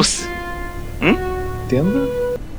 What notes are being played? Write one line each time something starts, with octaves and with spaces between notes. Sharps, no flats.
F4
F#4
B4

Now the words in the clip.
você. Hum? Tenda?